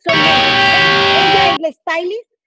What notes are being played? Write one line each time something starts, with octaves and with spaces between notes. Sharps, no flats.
G4 C#5